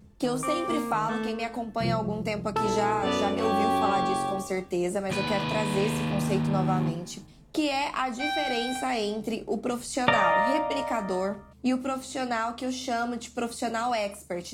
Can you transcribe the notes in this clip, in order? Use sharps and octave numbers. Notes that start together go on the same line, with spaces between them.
D#3
C4 D6
A#3
D#3
A3
C2 F2 F3
B1 E4 A4 A5 E6
F#2 B3 D5
G4 C#5
F#1
D#2 B4
G5
D5 D#5 F5 A#5 D6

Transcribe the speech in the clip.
que eu sempre falo, quem me acompanha há algum tempo aqui já já me ouviu falar disso com certeza, mas eu quero trazer esse conceito novamente que é a diferença entre o profissional replicador e o profissional que eu chamo de profissional expert.